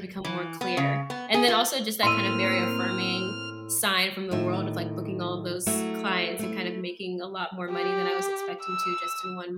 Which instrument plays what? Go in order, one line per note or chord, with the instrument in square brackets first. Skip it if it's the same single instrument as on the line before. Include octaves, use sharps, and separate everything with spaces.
[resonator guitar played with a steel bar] E3
B3
C#3
B3
G#4
F4
[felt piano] A2 E6 [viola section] A#3 C4 [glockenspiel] C6 D#7 [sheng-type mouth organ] F6
[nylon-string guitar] A2 D#3 E5
F#3 A3 E4 F#4 E5
A3 E4
[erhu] G4
E6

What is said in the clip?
become more clear. And then also just that kind of very affirming sign from the world of like booking all of those clients and kind of making a lot more money than I was expecting to just in one